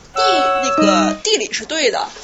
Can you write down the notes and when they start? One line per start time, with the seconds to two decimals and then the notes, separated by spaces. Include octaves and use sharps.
0.16 C#5 F#5 E6
0.78 G3 D#4 D#5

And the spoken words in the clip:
地那个地理是对的，